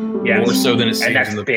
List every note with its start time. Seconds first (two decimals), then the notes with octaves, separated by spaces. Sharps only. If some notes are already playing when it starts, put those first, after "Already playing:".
Already playing: A3
0.14 G3
0.28 G3
0.43 C4
0.73 A3